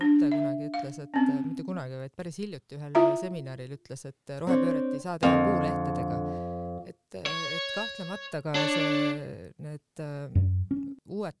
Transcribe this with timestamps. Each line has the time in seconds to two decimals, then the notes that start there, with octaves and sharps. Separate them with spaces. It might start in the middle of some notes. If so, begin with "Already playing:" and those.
0.01 D4
0.32 E5
0.74 F5
1.14 C4 C#4
2.95 E4 F4 E5 A#5
4.47 C4 D4 C#5
5.23 F2 D3 A#3
7.26 C#5
8.55 D4 C#5
10.35 F#2
10.71 C#4